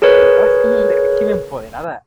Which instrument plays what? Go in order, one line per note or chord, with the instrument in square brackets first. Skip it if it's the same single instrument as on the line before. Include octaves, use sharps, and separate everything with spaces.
[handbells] G#4 A#4 B4 C#5